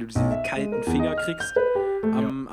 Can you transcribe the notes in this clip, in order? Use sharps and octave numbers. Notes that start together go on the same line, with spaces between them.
B1
E5
D#7
G#3
A#4
E2
D#5
F6
G6
B4
G4
A3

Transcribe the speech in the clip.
du diese kalten Finger kriegst am, ja.